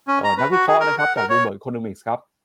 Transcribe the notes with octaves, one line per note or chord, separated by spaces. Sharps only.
C#4
A#5
B4
F#4
G#4
A#4
F#5
A#4
C#5